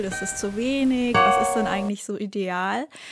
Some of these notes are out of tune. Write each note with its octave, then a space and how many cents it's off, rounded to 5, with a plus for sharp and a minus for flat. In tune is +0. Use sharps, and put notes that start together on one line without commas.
D#5 +0 G5 -20
A#3 +0 C#5 +0 F#5 +20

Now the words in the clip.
Ist es zu wenig? Was ist denn eigentlich so ideal?